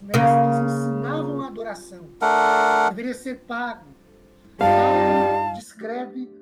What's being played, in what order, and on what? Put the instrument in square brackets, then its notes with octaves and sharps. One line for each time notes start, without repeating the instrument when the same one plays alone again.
[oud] C#3 A#3
[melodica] A3 D4 A#4 F#5
[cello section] G2 D#4 F4 [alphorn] G3 [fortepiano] F5 [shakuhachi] A5